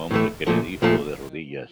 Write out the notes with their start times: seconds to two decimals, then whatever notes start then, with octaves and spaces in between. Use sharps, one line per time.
0.11 A2 E3 A3
0.47 A#2 F3 A3
0.82 A#2 F3 A3